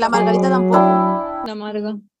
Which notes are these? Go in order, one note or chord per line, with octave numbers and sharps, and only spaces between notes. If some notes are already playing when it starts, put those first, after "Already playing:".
F#3 G#4 D6
D4 E4 G5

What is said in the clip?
La. Margarita tampoco. La Marga.